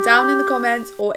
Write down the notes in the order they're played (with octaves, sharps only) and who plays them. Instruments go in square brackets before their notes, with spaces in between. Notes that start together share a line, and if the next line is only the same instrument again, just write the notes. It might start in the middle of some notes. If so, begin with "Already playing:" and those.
Already playing: [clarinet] G4